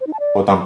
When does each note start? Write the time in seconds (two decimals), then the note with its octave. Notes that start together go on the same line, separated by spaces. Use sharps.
0.01 C5
0.07 D#4
0.13 A5
0.20 D5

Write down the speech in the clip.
όταν